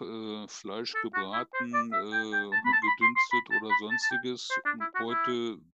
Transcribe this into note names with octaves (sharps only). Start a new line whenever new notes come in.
A4
F#4
E4
C5
D5
E5
G5
G5
A5
B5
A5
C6
B5
C6
C6
B5
A5
B5
A5
A5
G5
C5
D4
E4
F#4
E4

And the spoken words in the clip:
Äh, Fleisch gebraten, äh, mhm. gedünstet oder sonstiges. Heute